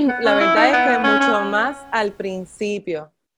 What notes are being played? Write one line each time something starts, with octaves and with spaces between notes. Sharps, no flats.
B3
C#4
E4
D#4
B3
B3
C#4
C#4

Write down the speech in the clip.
La verdad es que mucho más al principio,